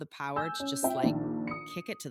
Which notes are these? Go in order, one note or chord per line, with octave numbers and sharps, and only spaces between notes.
G#5 E6 G6
C#4
C4 F4 E5 G5
A#1 D#3 D4
D#6 C#7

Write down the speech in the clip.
the power to just like kick it to